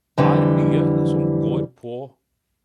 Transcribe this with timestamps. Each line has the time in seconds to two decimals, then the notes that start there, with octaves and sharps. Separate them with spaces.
0.18 F2 D3 E3 G3